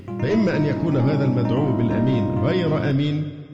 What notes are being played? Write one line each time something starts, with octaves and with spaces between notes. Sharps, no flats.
A#2 G3 F4
D#4
E4
D#4
C#4
C4
A#2 G3 C#4
D4
D#4
F4
E4
A#2 G3 D#4
F4
F4